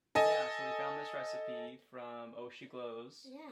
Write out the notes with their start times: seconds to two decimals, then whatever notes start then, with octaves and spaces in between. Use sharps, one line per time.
0.15 A4 D#5 G#5